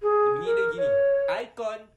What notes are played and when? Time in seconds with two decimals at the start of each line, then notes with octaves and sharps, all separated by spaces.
0.02 G#4
0.46 A#4
0.77 C#5